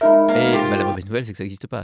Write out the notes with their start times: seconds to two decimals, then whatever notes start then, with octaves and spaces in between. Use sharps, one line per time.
0.01 G#3 D#4 A#4 E5 B5
0.28 A#3 F5
0.53 F4 G4 C5